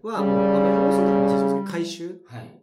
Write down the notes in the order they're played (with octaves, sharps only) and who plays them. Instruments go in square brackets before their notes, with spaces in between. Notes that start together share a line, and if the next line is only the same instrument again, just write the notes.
[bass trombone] C#3 [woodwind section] G3